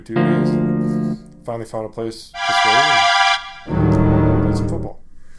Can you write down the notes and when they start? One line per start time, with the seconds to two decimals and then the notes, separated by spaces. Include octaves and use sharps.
0.16 D2 F3 A#3
2.33 F5 G5 B5 D6 G#6
3.70 D2 A2 D#3 F#3 G3